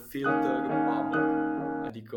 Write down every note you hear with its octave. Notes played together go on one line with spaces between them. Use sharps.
D#3 A#3 C#4 D#6 F#6
D#3 A#3 C#4
D#3 A#3 C#4 D#6 F#6
D#3 A#3 C#4